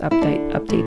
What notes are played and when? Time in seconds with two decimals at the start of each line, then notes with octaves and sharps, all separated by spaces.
0.11 E4
0.21 D3 A3 D4
0.69 A2 E3 A3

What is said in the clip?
update update